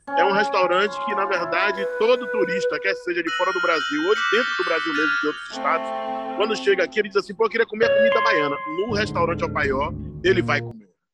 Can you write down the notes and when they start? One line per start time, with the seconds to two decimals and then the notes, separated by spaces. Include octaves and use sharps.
0.07 C#4
0.86 C6
1.10 F4
1.35 E4
1.75 B4
3.27 E6 F#6 A#6 D#7 F#7
3.48 F6
3.76 G6 A#6 F#7
4.16 D6 F#6 G6 B6 C#7
4.34 D#6 G6 A6 C#7 G7
4.94 F6 F#6 G#6 A6 D#7 F7
5.52 A3 C4
7.83 C#5
8.12 C6
8.89 D1 G#2 D3
9.63 G#1 D2
10.26 A#2 A#3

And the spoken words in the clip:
é um restaurante que, na verdade, todo turista, quer seja de fora do Brasil ou de dentro do Brasil mesmo, de outros estados, quando chega aqui, ele diz assim: pô, eu queria comer a comida baiana. No restaurante Alpaió, ele vai comer.